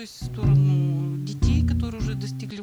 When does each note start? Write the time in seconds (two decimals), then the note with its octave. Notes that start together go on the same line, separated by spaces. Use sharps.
0.21 B2
0.43 C#3 D4
1.42 A#1 E2
2.00 C3